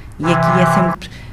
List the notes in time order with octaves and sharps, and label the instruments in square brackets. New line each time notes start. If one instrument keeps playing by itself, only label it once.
[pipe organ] C3 E3